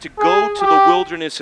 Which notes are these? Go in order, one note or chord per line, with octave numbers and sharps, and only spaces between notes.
G#4
G4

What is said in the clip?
to go to the wilderness